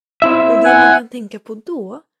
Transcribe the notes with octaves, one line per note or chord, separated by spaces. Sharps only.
C4 E4 E5
F#5 G#5